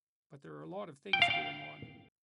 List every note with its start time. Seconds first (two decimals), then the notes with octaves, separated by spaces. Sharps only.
1.13 G5
1.22 F5
1.30 G5